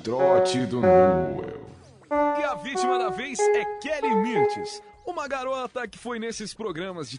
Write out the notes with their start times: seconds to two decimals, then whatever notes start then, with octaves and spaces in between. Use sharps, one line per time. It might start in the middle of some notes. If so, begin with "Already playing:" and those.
0.19 F#3
0.83 F#3
2.11 D4
2.75 F#4
3.39 G#4
4.03 A4
4.35 G#4